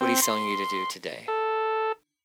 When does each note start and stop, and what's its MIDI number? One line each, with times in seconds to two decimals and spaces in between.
0.01 0.20 60
0.22 0.90 84
1.28 1.92 69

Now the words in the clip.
what He's telling you to do today.